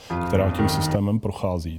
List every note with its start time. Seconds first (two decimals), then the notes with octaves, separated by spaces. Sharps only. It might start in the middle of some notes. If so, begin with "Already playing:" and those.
0.10 F2 F4
0.35 G1
0.59 D#3